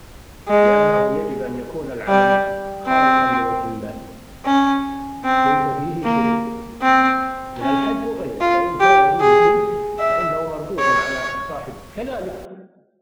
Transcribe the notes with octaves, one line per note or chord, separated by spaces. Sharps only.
G#3
G3
C4
C#4
C4
A#3
C4
C#4
F4
G4
G#4
E5
C#5